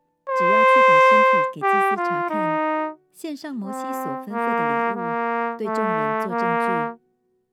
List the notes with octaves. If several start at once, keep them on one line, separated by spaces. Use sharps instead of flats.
C5
G4
F4
D#4
C4
A#3
A#3
A3
A#3